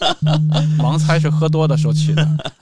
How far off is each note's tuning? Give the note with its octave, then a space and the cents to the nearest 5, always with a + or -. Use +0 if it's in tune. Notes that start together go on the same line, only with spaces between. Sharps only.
D#3 -20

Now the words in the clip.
盲猜是喝多的时候取的，